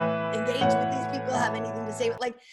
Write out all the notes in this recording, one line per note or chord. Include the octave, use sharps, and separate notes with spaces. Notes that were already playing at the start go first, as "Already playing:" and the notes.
Already playing: A2 E3 B4 E5
A2 E3 C#5 F#5
A2 E3 E5 A5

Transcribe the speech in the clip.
engage with these people have anything to say? Like,